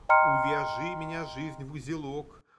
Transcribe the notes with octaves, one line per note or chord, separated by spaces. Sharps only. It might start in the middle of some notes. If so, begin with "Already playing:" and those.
D#5 G5 A#5 C6 F6 C#7